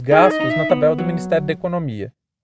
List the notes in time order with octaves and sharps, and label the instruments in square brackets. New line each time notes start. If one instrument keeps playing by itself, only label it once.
[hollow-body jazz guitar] D#4 [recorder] G#4
[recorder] D#5
[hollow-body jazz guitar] D#4
[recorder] E5
[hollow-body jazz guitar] B3
F#3